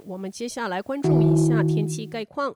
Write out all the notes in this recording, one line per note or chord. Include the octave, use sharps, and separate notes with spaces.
D#3 E4 F#4